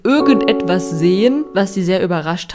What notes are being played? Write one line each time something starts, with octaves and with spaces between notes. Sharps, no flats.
C#4 F#4 A4 C#6